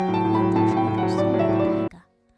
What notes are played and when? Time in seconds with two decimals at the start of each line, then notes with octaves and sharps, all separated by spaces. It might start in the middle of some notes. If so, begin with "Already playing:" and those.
Already playing: F#3 G5
0.08 A2
0.14 A5
0.25 A2
0.35 B5
0.40 F#3
0.56 A2 A5
0.71 A2
0.77 G5
0.87 A2
0.98 F#3 F#5
1.18 A2 D5
1.34 F#3
1.39 E5
1.49 A2
1.59 D5
1.65 A2